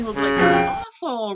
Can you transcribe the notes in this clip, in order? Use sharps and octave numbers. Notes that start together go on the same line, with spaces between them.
C#3
F2 B2 F3
G5